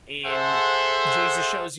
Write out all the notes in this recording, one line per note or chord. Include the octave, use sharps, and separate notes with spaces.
G#4 A4 C5 E5 F#5